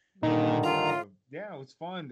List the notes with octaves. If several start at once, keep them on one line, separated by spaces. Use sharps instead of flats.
G2 A#2 D3 D#3 D#4
F4 A#5